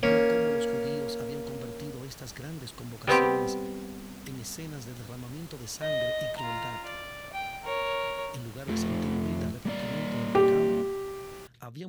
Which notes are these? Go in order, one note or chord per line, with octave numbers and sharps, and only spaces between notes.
A#3 C#4 C#5
G3 B3 C4 G4
D#5
F4 A#5
D5
G5
A#4 C#5
F2 F3 A3
G3 A#3 D5
G4